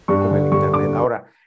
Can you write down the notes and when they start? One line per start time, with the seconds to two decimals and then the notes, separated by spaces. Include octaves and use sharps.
0.08 G2 C#6
0.31 D3
0.52 G2 C#6
0.73 D3 D6